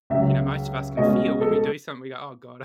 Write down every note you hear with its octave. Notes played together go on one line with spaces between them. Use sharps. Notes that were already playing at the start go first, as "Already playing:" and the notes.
C#2 C#3 F#3 E5
B2 G#3 C#4 D#5
A4